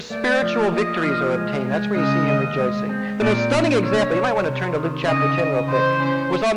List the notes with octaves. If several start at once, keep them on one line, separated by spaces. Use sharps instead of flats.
A3 D5
F3
A#3 D#5
F3
G#3
G#3
C#3 D#5
D#2
G#3
C4
A#2 D5
D4
C2 C#5
C2
C3
D#3
C#3 D#5
C#3
E3 C5
C#4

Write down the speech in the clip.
spiritual victories are obtained, that's where you see him rejoicing. The most stunning example, you might want to turn to Luke chapter 10 real quick, was on